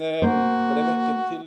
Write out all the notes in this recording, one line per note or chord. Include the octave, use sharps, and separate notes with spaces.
A#3 F#4 C5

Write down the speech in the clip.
eh, ble vekket til